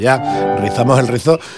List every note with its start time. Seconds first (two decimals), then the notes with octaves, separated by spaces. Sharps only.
0.15 D3 F5
0.26 G5
0.31 G3 B3 F#5
0.47 D3 G5